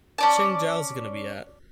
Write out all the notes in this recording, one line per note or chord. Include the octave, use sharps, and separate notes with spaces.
C#4 D5 A5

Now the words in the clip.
Cheng Xiao is gonna be at,